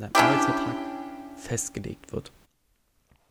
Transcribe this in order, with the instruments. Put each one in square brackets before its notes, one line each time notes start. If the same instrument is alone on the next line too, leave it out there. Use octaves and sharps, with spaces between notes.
[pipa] C#4 D4 E4 G4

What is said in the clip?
deinem Arbeitsvertrag festgelegt wird.